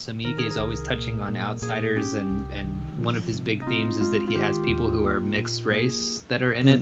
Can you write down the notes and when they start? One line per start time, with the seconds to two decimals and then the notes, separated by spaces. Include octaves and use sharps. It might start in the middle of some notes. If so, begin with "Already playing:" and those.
0.25 D#3 A#4
0.38 G#4
0.51 A#4
0.59 C2
0.94 A#2
1.28 A#2
1.62 A#2 G#4
1.96 C#4 G4
2.31 C2
2.64 D#3
2.98 F3
3.32 C3
3.62 D#4
3.67 C4 F4
4.01 G#3 F4
4.27 F4
4.35 D#3 G4
4.69 D#2
5.04 A#3
5.38 A#2
5.71 A#3 G#4